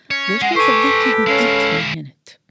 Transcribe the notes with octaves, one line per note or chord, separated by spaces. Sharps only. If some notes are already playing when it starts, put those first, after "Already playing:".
C#4 C#5
G#3 F#5
G4 A4 B4 C5 G#5 C#6
G#3 C#4 E4 F5